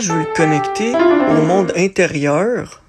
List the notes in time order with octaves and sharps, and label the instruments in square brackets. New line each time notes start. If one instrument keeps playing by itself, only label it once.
[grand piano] A4
G4
E4
F4
D4
C4
A#3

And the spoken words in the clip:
je veux le connecter au monde intérieur